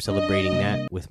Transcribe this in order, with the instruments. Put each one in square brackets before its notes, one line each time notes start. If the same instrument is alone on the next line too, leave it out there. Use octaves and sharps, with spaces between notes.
[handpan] D4 [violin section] D#5
[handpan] C3 G3 A#3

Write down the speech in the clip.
celebrating that with